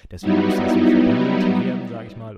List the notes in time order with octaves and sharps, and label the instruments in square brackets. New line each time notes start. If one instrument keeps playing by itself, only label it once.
[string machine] F#3 G3 B3 D#4 E4